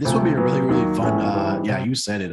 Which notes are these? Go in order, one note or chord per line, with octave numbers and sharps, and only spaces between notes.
D2 C3 F3 A3
A#2 F#3 B3
D#2 D#3 F#3 A#3
A#1 A2 E3 A3 C#4
G#2 E3 G3
C3